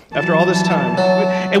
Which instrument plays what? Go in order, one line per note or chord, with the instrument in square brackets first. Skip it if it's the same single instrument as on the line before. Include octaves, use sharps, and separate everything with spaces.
[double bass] E3 G3 [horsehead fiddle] F#3 A5
[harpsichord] F#3 [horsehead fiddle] A5